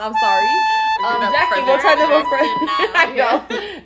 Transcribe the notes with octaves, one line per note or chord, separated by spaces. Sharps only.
A5
B5
C#6
B5
C#6
B5
C#6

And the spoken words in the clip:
I'm sorry. Um, Jackie, further what kind of a friend? now. I know.